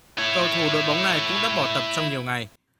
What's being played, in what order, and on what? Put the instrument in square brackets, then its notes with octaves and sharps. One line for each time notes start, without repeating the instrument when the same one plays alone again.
[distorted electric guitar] E4 C#5